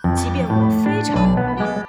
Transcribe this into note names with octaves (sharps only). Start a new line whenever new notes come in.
F2
A2
D4
B1
B3
G#3